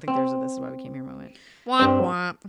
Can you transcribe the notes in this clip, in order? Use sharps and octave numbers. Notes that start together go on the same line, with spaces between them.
C4
G2 C4